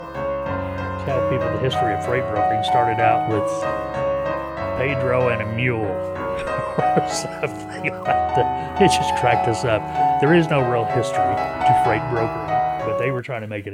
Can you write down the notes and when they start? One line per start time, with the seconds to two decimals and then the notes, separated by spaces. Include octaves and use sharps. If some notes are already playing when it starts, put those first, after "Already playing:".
Already playing: C#2 E3 C5
0.15 C#2 C#5
0.46 F#2 C5
0.77 F#2 C5
1.09 D#3 C#5
1.41 D#2 C5 D#5
1.73 D#2 D#5 F#5
2.04 D#2 C#5 E5
2.36 F#3 D#5 F#5
2.68 G#2 F#5 A5
2.99 D#3 D#5 F#5
3.31 E3 C#5
3.62 C#2 C5 D#5
3.94 C#2 C#5
4.25 E3 C5 D#5
4.57 F#2 C#5 E5
4.89 F#2 C#5 E5
5.20 F#3 C5 D#5
5.52 D#3
5.83 F#3
6.15 C2 C#5
6.47 C2 C5 D#5
6.79 D#3 D#5 F#5
7.10 F#3 E5 G#5
7.42 G#2
7.74 F#3
8.05 E2 D#5 F#5
8.29 F#5 A5
8.37 C3
8.68 E2
8.76 F#5 A5
9.00 F#3 A5
9.10 G#5
9.21 F#5
9.31 F#3 E5 G#5
9.63 D#2
9.95 C#3 F#5 A5
10.27 D#2 E5 G#5
10.58 D#2 C5 D#5
10.89 C3 C#5 E5
11.13 D#5 F#5
11.22 C2
11.37 E5 G#5
11.53 C2
11.60 F#5 A5
11.85 D#2 E5 G#5
12.16 E3 E5 G#5
12.48 E3 D#5 F#5
12.79 F#3 C#5